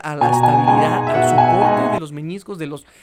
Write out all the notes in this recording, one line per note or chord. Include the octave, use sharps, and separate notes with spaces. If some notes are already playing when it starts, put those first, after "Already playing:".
B2 G#5
A#5
G#5
G#3 D#4 G#5
E5
B2 F#5
G#5
G#3 D#4 G#5